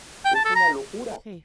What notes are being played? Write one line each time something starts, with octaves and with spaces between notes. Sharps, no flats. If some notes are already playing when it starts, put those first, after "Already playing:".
G5
A5
A4
A#5